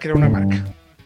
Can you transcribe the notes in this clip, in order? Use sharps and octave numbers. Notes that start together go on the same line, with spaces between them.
D3
A2
G2